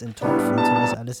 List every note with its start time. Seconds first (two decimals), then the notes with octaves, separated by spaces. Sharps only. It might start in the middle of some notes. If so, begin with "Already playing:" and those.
0.21 A2 G3 B3 D4
0.58 A5
0.76 A5